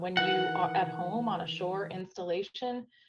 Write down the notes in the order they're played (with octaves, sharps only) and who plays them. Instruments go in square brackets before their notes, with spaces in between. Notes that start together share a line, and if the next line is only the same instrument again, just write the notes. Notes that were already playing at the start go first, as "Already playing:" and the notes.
[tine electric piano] D#3 E3 [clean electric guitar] F#5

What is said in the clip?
When you are at home on a shore installation,